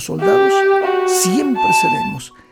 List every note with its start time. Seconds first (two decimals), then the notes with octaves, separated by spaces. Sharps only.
0.20 G4
0.83 F#4
1.56 A5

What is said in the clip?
soldados, siempre seremos